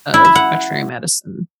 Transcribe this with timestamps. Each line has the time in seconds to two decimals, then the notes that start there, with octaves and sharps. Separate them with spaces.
0.14 E4
0.25 E5
0.35 F#5